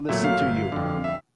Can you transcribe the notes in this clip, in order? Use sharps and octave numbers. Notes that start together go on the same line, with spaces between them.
A#2 F#3 A3 E5
F5
G1
F2 D3
E5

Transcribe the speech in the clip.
listen to you?